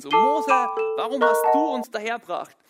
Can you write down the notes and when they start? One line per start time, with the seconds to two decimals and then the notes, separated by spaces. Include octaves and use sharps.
0.11 A4 A5 D6 C7 D#7 G7
0.49 G5 B5 D6 D#7 E7
0.77 A4 E7
1.21 A#4 D#5 A#5 C#6 F#6
1.44 D#5 F#5 A5